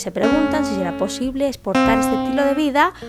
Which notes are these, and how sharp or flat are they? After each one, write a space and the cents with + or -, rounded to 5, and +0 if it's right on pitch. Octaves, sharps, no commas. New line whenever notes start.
A3 +0 C#4 +0
C4 +0 F5 +0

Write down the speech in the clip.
se preguntan si será posible exportar este estilo de vida